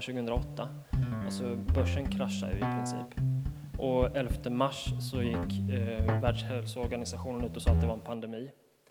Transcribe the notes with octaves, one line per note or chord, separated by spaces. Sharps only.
D3
C3
B2
A2
G2
E2
F2
G2
A2
B2
C3
D3
E3
D3
D3
B2
G2
E2
F2
G2
F2
A2
A2
F2
E2
E2